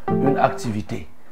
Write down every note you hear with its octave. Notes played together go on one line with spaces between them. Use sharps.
B1 A2 F3 A3 G4
G4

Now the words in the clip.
une activité.